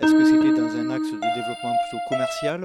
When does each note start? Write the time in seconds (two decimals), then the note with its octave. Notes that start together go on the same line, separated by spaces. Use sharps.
0.03 D#4
0.41 D#4
1.22 F5
2.12 E5